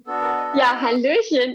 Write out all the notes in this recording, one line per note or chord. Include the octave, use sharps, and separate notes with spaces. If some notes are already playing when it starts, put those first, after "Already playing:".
B3 D4 F#4 A4
A#4
D#5
E5
C4 D#4 F#4 A4 F5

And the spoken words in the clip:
Ja, Hallöchen.